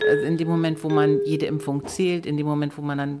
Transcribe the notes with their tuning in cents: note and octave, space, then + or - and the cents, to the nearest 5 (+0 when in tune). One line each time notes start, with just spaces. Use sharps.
G#4 +40
G#4 -45